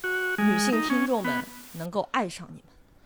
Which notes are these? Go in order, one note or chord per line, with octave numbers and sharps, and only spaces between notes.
F#4
G#3
D#4
C#4
B3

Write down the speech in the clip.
女性听众们能够爱上你们。